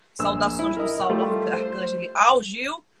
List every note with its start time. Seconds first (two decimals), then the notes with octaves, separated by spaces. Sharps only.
0.19 A#1 E6
0.59 E4
0.77 A#4 D#5
1.09 G3 A3 F4
1.53 C5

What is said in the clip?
Saudações do Saulo Arcângelo ao Gil,